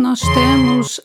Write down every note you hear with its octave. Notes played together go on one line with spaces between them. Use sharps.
E2 C#3 C6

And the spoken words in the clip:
nós estamos